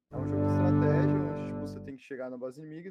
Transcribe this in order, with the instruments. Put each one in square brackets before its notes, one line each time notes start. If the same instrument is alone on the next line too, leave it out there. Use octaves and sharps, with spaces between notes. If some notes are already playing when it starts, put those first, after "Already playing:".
[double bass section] G1 D3